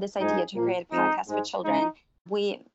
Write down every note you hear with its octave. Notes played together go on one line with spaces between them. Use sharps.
G#2 F3 G#3 D#4 G#4
A#2 F3 A#3
F2 F3 G#3 D#4
G#2 G#3
C#3 G#3 D#4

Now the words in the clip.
this idea to create a podcast for children, we